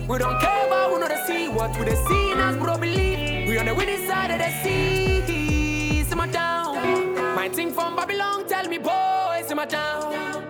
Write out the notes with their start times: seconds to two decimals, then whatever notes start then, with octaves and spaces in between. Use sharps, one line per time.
0.25 D#5
0.55 C5
1.11 F#5
1.31 A5
1.75 C5
2.06 D6
2.32 C4
3.14 D4
3.34 F#4
4.12 D#2 A#3
4.38 D2 F#5
4.65 D3 E4
6.84 F#4